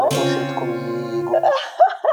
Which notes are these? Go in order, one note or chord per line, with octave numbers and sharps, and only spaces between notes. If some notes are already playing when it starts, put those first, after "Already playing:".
C#3 C4 C#4 F4 C#5